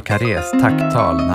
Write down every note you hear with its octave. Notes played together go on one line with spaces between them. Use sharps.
C5
D#6
F4
C4
D#3
E5
C#6
D#5